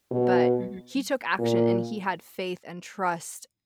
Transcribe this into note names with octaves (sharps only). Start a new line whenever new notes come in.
B2
A#2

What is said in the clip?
But Mhm. he took action and he had faith and trust